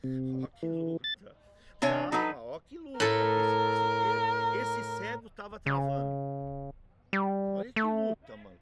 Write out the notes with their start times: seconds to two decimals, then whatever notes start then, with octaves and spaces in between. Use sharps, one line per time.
0.04 C3
0.63 E3
1.04 A6
1.82 C3 D4 C#5 E5 G#5
2.12 F#3 D#4 A4 B4
3.00 A2 A4 A#4
5.66 C#3
7.13 G3
7.76 A3